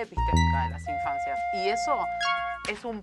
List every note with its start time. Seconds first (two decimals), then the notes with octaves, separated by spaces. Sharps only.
0.17 A#1 A#5
0.33 E2 B6
0.86 F5
2.21 C#6 F6 G#6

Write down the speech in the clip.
epistémica de las infancias. Y eso es un